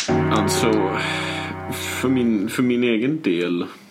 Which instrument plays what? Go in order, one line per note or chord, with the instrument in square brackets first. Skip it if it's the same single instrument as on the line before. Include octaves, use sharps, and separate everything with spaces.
[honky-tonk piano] F#2 D#3 F#3